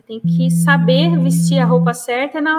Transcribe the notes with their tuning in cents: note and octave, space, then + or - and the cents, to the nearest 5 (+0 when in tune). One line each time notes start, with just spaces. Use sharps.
E3 +40